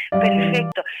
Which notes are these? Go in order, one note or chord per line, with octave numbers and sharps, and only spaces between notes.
G3 D5 F5
E3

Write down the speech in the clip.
Perfecto.